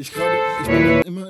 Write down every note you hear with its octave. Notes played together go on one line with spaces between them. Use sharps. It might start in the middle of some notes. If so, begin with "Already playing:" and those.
A4 C5
D#2 A#2 A#3 E4 B4 C#5